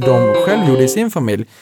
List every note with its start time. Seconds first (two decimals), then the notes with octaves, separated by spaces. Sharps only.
0.02 F#3 C5
0.35 E3
0.50 D3
0.66 C3